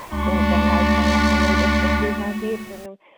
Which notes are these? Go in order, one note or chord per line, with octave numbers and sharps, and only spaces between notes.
D2 G#3 A3 D4 F#4 C6 C#6